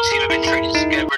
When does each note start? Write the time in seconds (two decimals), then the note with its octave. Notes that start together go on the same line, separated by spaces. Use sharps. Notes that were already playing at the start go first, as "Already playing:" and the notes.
Already playing: A#4
0.12 G#4
0.30 E4
0.47 E4
0.75 D#4